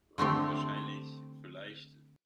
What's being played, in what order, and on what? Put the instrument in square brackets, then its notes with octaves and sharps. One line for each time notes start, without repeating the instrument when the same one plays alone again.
[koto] D3 A3 C4 G4